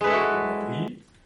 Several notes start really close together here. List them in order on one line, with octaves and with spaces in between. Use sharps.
G#3 B4 A4 E4 F#4